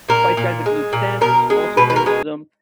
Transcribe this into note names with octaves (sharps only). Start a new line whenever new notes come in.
A#2 A#4
A#2
G#3
A#2
B2 A#4
G#3
B2 B4
B4
A#4
G#3